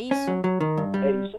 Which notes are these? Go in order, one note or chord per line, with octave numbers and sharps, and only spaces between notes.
C#4
F#3
F#3
D#3
G2
G3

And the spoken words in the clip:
isso? É isso